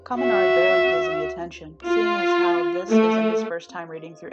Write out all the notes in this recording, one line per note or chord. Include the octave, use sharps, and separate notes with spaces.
F#4 E5
F4
A3